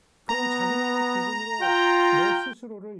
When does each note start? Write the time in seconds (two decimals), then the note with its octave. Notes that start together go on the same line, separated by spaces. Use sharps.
0.29 B3 A#5
1.62 F4 G5